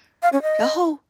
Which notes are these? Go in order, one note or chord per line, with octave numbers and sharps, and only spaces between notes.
F5
C#4
D#5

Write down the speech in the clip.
然后。